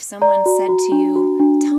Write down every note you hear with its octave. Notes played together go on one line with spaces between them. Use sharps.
D5 A#5
F#4
F#4
D4
F#4
D4